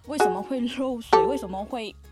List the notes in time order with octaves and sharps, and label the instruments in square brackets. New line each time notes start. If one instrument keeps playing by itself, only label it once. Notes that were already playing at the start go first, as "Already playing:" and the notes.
[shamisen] F#4 G#4
G4 A4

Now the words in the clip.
为什么会漏水？为什么会？